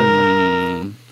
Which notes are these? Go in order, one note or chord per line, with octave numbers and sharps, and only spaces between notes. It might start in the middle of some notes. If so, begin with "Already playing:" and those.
Already playing: A#4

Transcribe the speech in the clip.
Mm.